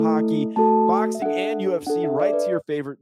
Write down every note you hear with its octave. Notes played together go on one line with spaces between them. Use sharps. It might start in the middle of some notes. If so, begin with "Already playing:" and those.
Already playing: A3 E4 A4
A3 F#4 A4 A5
E5
D4 A4 F#5
D4 A4 F#5
E5
D5
B4